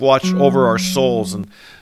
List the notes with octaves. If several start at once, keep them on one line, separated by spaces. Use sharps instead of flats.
F#3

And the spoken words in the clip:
watched over our souls, and